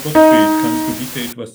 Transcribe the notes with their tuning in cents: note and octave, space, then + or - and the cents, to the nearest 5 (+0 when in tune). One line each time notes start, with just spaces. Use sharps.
D#4 +15